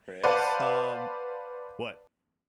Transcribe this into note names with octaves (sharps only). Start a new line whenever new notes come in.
B4 C5 D5 F5 F#5 A5